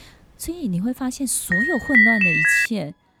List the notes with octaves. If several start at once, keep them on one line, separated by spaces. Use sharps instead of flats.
A#6
B6
E7
G#6